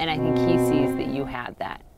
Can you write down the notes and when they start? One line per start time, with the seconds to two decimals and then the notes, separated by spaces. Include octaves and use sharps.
0.14 B2 C4